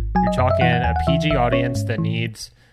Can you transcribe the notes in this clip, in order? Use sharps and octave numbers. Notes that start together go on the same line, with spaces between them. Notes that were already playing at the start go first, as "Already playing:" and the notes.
Already playing: G#1
F#3 G#5
D#5
F#2 D#5
E5
E3 F#5
F#5
D#2 G#5
F#5
E3 E5
G#1 E5
C#4 C#5
G#2
E3